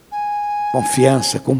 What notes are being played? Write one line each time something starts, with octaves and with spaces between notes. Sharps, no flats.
G#5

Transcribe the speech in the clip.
confiança, com